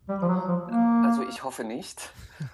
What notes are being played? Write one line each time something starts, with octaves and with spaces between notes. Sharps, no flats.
G3
F3
F#3
F3
A#3